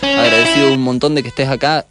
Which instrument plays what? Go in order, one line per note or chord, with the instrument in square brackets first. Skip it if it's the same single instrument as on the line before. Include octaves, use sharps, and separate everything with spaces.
[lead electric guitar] C#4
E4
E4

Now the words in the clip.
Agradecido un montón de que estés acá.